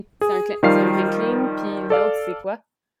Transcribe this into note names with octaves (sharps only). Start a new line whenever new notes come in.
G#4
D#3 F3 G3 F5 C7
A4 D5 F5